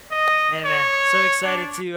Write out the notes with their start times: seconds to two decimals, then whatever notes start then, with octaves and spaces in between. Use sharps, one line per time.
0.11 D#5
0.65 C#5
1.45 D4